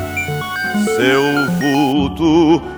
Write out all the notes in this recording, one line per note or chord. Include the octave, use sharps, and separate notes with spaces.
D7
D3
C#6
G6
G#3
A4
C#4
G6
F6
F3
A#6
G#5